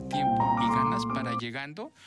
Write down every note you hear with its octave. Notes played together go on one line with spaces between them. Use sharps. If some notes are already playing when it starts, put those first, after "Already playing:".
Already playing: C2 C4
G5
A#2
A#5
D6
A3 C6
C4 D6